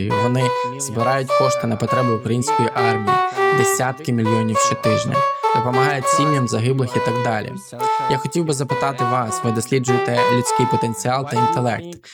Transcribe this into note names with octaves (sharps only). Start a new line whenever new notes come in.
B4
B4
C#5
D5
C#5
A4
G4
F#4
G4
B4
C#5
D5
C#5
A4
G4
C#5
B4
A4
B4
F#4
F#4
G4
B4
A4
A4